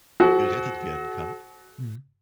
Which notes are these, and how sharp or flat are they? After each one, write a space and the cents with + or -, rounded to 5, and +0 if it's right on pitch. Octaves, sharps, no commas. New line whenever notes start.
F#4 +10 A4 -45 C5 +0